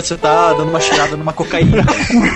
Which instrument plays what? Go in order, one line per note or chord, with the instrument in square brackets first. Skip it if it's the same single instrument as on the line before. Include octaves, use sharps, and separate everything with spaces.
[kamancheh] A4
B4
G4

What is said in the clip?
você tá dando uma cheirada numa cocaína.